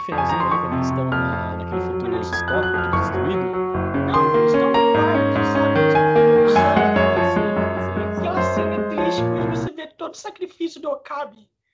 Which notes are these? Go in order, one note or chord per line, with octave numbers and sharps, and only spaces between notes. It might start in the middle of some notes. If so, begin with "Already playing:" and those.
Already playing: C#6
F2
G#5
F2 A#5
C6
F2 C#6
C3
C3
F2 F6
F2
F2
F#3
F#3
F2
F2 G#6
F#6
F#3
F#6
F2 F6
F#1 C#6
F#3
F#3
F#3
F#1
C#3
D#3 C6
A#3
C#4
A#3 A#5
G#2
C#4
G#2
C#4
D#3
D#3 G#5
A#3
D#3
F#2 G#5
G#3 F#5
F#2 C#5
F3 C#5
G#3
F#2
F#2
G#3
F#2
F#2 C5
G#3
G#3
F3 C#5
A#2
C2